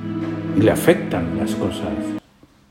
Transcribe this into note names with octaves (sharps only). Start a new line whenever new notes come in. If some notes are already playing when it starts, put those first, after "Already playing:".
Already playing: G#2 E3 B3 E4
A2 G#3 B3 E4
D#4